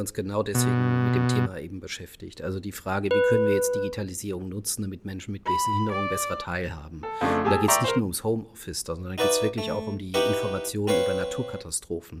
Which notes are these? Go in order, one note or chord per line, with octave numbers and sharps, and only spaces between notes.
B2
B4
B5
D5
A4
F2 C#3 A3 D4
G4 G#4 G#5 A5 E6
D5 E5 G5 A#5 C6 C#6
A#4 C5
D#4 F#4 B4 D5 E5
A3
D#4 E4 F#4 G4 B4 F#5
C4 B4 C#5 F5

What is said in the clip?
uns genau deswegen mit dem Thema eben beschäftigt. Also die Frage, wie können wir jetzt Digitalisierung nutzen, damit Menschen mit Behinderung besserer teilhaben. Und da geht es nicht nur ums Homeoffice, sondern da geht es wirklich auch um die Informationen über Naturkatastrophen.